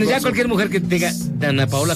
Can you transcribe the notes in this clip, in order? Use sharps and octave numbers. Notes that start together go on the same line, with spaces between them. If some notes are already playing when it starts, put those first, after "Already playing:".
Already playing: F3 C#4
D4
A#3
F3
A#3
D3
A2